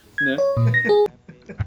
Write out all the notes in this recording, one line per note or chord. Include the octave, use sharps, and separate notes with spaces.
G#6
C#5
A#2
A#6
G#4